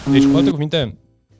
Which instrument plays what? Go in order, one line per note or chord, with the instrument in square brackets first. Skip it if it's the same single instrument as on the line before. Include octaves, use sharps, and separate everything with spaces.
[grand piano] C#3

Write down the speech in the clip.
Deci, cu alte cuvinte,